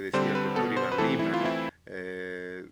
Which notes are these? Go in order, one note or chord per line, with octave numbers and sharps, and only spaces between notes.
D3 G3 C4 C5
B4
B2 B3 A4
C5
B4
E3 A3 C4 A4
E4
F4
E3 A3 C4 E4